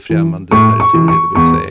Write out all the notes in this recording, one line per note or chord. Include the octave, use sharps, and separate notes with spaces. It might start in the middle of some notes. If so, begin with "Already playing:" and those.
E3
A2 C#6
C#6
E3
C#6
E2 C#6